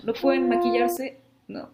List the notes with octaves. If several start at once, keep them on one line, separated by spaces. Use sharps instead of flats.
F4